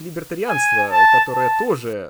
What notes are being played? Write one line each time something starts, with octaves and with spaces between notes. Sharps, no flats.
G#5
A5
A5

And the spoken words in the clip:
либертарианство, которое тоже